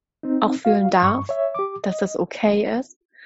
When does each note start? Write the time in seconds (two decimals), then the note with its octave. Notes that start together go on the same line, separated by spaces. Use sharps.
0.23 C4 D#4
0.65 F#4 F5
1.03 G2 C#6
1.29 C#5 E5
1.55 G4 D6
1.84 D#5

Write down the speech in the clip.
auch fühlen darf dass das okay ist